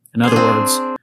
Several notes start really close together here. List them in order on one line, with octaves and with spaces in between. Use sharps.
C5 G#4 D4 C4